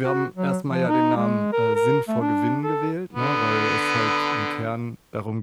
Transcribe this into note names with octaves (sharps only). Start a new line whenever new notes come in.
F#4
F#3
F3
D#4
G#3
A#4
A#4
A3
D4
A4
D3 B3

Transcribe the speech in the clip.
wir haben erstmal ja den Namen äh, Sinn vor Gewinn gewählt, ne, weil es halt im Kern darum